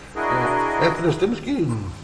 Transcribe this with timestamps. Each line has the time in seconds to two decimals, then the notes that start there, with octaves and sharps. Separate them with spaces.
0.16 D4 E4 F#4 G#4 A#4 D#5